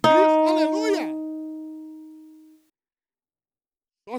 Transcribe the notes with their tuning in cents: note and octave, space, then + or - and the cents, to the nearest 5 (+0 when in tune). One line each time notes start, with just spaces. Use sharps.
D#4 +10